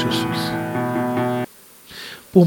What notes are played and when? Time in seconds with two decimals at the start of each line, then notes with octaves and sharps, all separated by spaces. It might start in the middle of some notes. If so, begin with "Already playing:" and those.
Already playing: B2 E3 B4
0.09 A2
0.31 E3
0.52 A2
0.75 B2
0.95 B2
1.17 B2